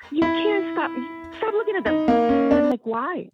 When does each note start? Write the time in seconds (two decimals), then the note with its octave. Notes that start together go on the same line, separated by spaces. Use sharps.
0.22 E4
1.86 D#4
2.08 A#3
2.29 C#4
2.51 D4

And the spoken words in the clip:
you can't stop. Stop looking at them. And I'm like, why?